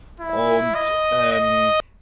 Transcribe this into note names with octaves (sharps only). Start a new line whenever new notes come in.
E4
D#5
D#5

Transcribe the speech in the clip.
und ähm,